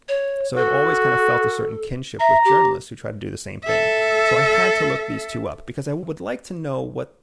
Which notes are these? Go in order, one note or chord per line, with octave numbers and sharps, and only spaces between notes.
C#5
F#4 A4
E5 A#5
G4
A4 E5